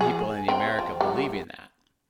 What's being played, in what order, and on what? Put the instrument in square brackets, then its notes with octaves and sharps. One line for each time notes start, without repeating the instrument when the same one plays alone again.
[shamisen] G#4
C4
F3
G3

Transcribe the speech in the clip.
people in the America believing that.